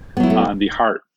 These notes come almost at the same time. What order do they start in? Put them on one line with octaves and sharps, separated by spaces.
B3 F#3 E4 G#3 A3